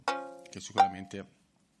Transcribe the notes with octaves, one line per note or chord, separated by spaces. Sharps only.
F3 C#4
F5 G5